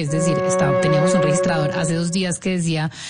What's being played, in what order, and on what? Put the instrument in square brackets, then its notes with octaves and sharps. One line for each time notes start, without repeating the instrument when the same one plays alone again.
[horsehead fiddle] F#3 C#5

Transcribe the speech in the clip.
Es decir, estaba, teníamos un registrador hace dos días que decía